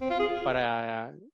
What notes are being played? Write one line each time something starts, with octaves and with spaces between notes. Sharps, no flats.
C4
F4
G#4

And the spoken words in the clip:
para